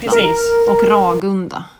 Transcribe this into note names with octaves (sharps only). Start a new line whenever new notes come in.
A#4
A#4
A#4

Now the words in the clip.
precis. Och Ragunda.